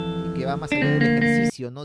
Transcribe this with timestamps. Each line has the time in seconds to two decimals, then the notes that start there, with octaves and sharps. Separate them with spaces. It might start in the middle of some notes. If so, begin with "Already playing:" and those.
Already playing: F2 E3 A4
0.72 D4
0.81 D2 D3 F3 C4
1.01 A#3
1.22 A#3